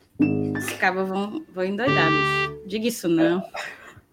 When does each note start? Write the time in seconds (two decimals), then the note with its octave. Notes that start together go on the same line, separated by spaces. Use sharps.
0.19 G#1 G#2 E7
0.55 A6
1.87 D2 G4